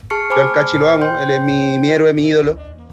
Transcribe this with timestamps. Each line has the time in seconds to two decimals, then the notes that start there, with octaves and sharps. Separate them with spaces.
0.10 G#4 A5 C#6 F6 C7 C#7
0.30 C5 G#5 A5 B5 D6 F6
1.01 C5 G5 C6 G6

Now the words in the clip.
Yo al Cachi lo amo, él es mi, mi héroe, mi ídolo,